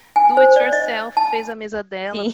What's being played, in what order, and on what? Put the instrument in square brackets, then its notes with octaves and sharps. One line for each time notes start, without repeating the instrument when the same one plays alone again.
[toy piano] G#5
C5
D5
D#5
A5